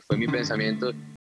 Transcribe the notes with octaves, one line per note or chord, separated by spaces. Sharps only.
D3 D4
D3 C#4
G2
A3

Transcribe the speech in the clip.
fue mi pensamiento,